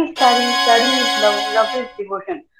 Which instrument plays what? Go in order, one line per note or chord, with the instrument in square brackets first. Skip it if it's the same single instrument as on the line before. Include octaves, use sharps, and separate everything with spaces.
[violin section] C#4 F#5 C6 G#6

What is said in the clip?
is caring caring is love love is devotion